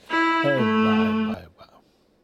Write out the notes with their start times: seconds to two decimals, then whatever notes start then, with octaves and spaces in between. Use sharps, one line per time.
0.10 E4
0.57 A3